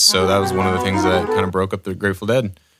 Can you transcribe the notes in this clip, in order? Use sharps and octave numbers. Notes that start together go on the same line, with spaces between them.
G#3
G4
B3 F#4
G4
B2
F#4
G#3
B3
D#4 F4
F#4
G#3 G4
G#4
B3 A4